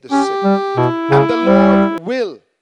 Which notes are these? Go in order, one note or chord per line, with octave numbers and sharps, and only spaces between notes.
C#4 G4
G3
B2 E4
C#3
G3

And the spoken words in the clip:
the sick, And the Lord will